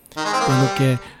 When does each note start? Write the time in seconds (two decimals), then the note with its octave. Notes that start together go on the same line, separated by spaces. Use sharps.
0.17 D#3
0.25 G#3
0.33 C4
0.41 A#3
0.49 G3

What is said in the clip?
de lo que